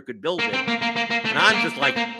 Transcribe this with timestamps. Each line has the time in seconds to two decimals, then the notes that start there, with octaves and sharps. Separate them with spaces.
0.39 A#3
0.53 C4
0.68 A#3
0.82 A#3
0.97 A#3
1.11 A#3
1.25 A3
1.39 C4
1.50 A3
1.54 A#3
1.83 C4
1.97 A#3